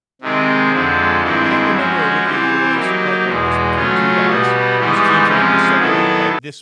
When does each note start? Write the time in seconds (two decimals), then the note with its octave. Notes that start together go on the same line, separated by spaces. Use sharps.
0.21 C3 D#3 G#3 C4
0.72 F2 D3 F3 G#3
1.23 G2 D#3 G#3 C4 E4
1.74 F3 G#3 C#4 F#4
2.24 E3 G3 C4 E4 G4
2.75 F#3 A#3 D#4 G4
3.25 E2 B2 G#3
3.75 C#3 F#3 A3 C#4 F4
4.26 B2 G3 B3
4.77 G#2 E3 G3 B3 D#4
5.28 C3 F3 G#3 C#4
5.78 D#3 F#3 B3 E4 A4